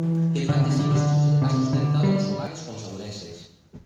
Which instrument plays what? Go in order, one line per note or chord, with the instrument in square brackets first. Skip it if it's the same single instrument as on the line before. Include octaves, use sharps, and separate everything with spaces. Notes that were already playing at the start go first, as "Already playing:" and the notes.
Already playing: [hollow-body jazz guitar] E3
D3
C3
D3
D3
D3
C3
D3
G3